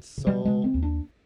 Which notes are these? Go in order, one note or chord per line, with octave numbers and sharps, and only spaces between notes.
C#3
G3
C#3 G#3
C4
D#2
D4